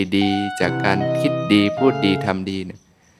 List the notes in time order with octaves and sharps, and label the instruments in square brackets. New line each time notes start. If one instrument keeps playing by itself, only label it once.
[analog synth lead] F#5
[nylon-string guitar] C3 E3 D4
[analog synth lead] D#5
[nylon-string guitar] C#3 A3 [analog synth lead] F5